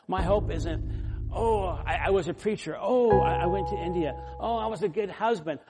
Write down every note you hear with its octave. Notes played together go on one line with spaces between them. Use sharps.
D1 G#1
C2 B4 G#5